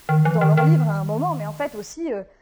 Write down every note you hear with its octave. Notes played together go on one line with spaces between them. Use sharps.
D#3
E3
D#3
D#3